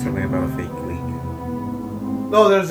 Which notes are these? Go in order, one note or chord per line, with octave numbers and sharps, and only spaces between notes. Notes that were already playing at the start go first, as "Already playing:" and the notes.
Already playing: D2 C3 B3
C4
F1 E2 C3 B3
A1 G#2
C4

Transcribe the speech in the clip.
something about a fake leak. No, there's